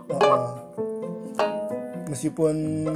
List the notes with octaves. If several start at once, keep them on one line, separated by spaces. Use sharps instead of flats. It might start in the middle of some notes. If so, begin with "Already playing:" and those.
G#4 D5
G#3 D#4